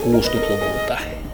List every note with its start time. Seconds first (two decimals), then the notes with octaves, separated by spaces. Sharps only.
0.02 A4
0.13 A#4
0.24 B4 D#5
0.36 A#4
0.42 A4
0.61 G#4